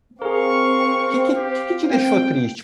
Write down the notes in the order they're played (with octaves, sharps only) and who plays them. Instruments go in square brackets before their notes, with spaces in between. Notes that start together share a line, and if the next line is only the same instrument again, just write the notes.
[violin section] C4 [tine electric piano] G#4 A#4 [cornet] F5 [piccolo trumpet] C#6
[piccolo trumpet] G4
[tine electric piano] C4 [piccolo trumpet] G5